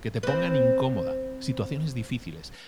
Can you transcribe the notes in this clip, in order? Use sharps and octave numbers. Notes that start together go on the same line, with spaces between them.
C4 B4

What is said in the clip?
que te pongan incómoda situaciones difíciles.